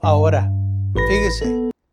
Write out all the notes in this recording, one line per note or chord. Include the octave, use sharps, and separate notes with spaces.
G2
A1 B4 B5 A#6
B3 A4